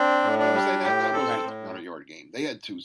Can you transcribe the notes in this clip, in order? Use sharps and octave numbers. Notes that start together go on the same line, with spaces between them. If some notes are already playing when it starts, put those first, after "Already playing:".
Already playing: C4 D4
A2
D4
G3
A2 G4
C4 A4
A2